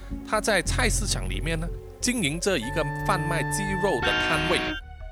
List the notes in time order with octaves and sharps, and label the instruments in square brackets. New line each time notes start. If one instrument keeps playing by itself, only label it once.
[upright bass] A3 C#4
F1 A2
[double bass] D3 [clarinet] A5
[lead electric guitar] D#4 F#4 [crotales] F6 G6 F7